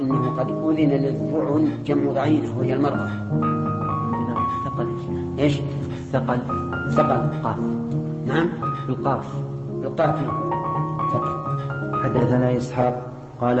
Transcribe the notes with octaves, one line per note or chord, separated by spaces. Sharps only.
D#3 C#6
G#3 D#4
D#3
G#3 D#4
A#2
F3 G#3
A#2
F3 G#3
G#2 F6
D#3 A#3
D#6
G#2 D#6
D#6
C#6
D#3 A#3
A#5
F2 C#6
C#3 F3
F2
C#3 F3
F2
C#3 A#3
F2 D#6
F6
C#3 A#3
D#6
D#3
A#3 F4
D#3
A#3 F4
C#3 D#6
G#3 F4
C#3
G#3 F4
D#3 D#6
C#6
C#4 F4
A#5
C#6
D#3 A#5
C#6
C#4 F4
D#6
C#3 D#6
F6
G#3 D#4
D#6
C#3 A#5